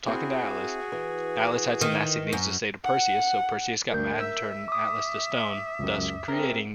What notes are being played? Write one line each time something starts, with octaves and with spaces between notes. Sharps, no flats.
C4 E4 F#4 G#4
E3
D#3
F#2
F#5
D2 A#4 G6
E5 E6
D6 D#6
C#2 F#2
C4 G#4 A#4